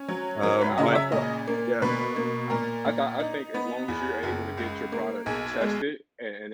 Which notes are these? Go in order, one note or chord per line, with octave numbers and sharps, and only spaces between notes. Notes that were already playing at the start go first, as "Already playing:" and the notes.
Already playing: C#4
F#3
F#3 A#4
B4
C#3 D#5
E5
A#2 D#5
A#3
B2 B4
A#3
A#2 A#4
A#2
D#4
B3
E2
F#1
C#2
A#3
B1 G#4
G#3